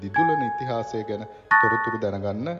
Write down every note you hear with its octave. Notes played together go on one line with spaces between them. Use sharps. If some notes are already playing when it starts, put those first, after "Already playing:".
G#5 G#6
A5 C#6 D#6 F#6 A6 A#6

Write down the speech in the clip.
දිදුලන ඉතිහාසය ගැන තොරතුරු දැනගන්න